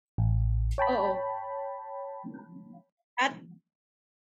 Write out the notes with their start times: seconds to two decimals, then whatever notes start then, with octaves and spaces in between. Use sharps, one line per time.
0.18 A1
0.78 C#5 G5 A5 B5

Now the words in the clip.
Oo. At